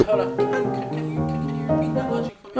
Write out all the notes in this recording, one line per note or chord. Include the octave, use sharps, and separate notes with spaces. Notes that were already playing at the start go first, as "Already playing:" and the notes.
C3 A#4
C2 G#4
C2 G4
D#3
D#2
C#3
D#2 D#4
D#2 C4
A#3